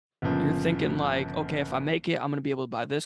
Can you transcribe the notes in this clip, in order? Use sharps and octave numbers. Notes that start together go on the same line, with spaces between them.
G1 A#2 C#3 F3